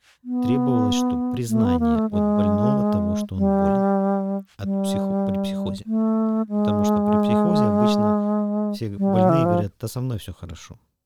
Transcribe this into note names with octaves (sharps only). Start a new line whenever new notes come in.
B3
A3
B3
A#3
A3
G#3
G3
G3
A3
G#3
G3
F#3
E3
F3